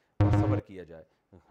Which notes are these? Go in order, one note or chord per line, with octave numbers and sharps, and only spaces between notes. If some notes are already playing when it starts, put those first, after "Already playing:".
G#2
G#2